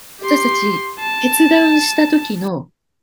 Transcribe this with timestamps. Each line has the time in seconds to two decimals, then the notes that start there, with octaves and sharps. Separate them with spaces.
0.21 G4 C6
1.00 A5